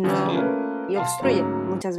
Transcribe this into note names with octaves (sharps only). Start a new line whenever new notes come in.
D3 E3 F3 C#4 C#5
A3 A#3 C#4 F4 A#4 B4
F5 A5 C6
D2 G#2 F#3 A#3 C#4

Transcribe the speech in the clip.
no, y obstruye muchas